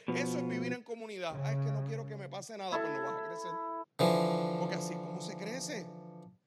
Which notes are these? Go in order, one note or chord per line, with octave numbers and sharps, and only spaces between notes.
B2 F3 B3
C#3
E4 A4
D3 E3 F3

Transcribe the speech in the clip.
Eso es vivir en comunidad. Ah, es que no quiero que me pase nada, pues no vas a crecer. Porque así es como se crece